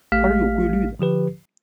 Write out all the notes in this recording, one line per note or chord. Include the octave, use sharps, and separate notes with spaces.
A1 A3 G4 F5 F6 B6
D3 F3 G4 B4